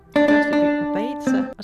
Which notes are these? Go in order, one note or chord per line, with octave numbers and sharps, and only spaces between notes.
D4
D4
D4
C4